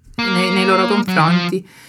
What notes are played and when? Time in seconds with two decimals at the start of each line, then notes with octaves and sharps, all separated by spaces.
0.19 A#3
1.08 F#3
1.19 D#3
1.28 F3